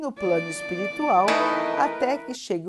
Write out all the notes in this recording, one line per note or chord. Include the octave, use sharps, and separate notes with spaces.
D5
E3 A3 D#4 A#4 B4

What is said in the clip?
no plano espiritual, até que chegue